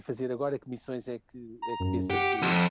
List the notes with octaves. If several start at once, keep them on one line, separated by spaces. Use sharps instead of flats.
A#5
F#2
G4 F#5
F2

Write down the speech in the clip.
fazer agora? Que missões é que, é que pensa que,